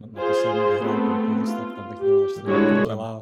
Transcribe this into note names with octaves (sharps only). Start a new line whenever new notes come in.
F4 G#4 C5
A3 B3 C4
F4
G4
D3 G#3 E4 F#4 C#5